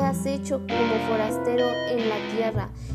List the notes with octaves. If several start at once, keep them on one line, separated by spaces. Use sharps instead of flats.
A#3 D4 F4 A#4 F5
C4 E4 B4
D#5
G#3 F4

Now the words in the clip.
has hecho como forastero en la tierra